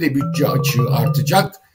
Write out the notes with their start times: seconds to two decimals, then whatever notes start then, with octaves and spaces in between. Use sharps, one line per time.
0.21 E3
0.34 D3
0.48 C#3
0.59 C#3
0.69 C3
0.78 C#3
0.92 D#3
1.06 D3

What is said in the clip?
de bütçe açığı artacak